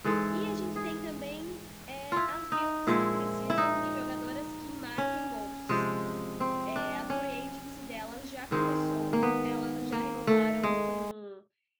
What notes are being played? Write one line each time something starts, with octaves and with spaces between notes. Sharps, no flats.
G#2 E3 G#3 A4
G#4
E4 F4
D#4
A#2 F3 G#3 E4
E4
D#4
C#4
C3 F3 G#3
C4
D4
C#4
G#2 D#3 G#3 C4
A#3
B3
A#3
A3
G#3